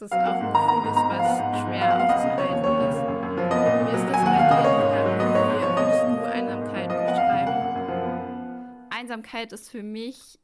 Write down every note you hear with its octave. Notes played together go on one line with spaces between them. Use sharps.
F#3 F5
A#3 F#5
G#2
D#3 A#5
B3 A#5
G#2
G#2 A#5
F3
F5
B3 F#5
G#2
G#2
F3
F#3 F5
F#5
B3 F5
C#2 D#5
C#3
F3 C#5
D#2
D#2 C#5
C#3
A#3
F#2
F#2
F3
B3 D#5
A#2
A#2
F#3
F#3
G#5
D#2 F#5
D#2 F5
C#3 D#5
A#3 C#5
G#2
G#2
F#3
B3 D#5
G#2 C#5
G#2
F3 C#5
B2 D#5
A#3
B2
A#3
B3
G#2
G#2
F3
F3 D#5
B3 F#5
F2 F5
C#3
A#3 F#5
F#2
F#2
F3
B3